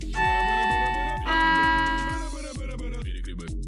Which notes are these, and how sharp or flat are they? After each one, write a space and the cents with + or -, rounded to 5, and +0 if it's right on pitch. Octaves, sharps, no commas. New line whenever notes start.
F#4 +15 A5 +0
C#4 +0 E4 -30